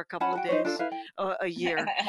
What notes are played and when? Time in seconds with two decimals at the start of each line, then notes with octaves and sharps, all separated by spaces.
0.20 C#4 F#5 A5 B5
0.35 F#4 G5
0.49 D#4 C5 C#5
0.65 D4 F4 A4
0.79 E4 B4 E5 F5
0.92 G5